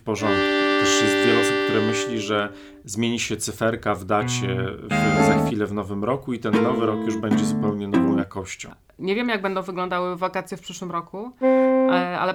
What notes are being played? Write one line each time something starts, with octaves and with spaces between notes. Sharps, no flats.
D4 G4
B2
D#2 G#3 F5
A3 C#4 A4
A3 E4 F4 A4 A#4 F5
D3 A3 B3
F3 C4 E4
C4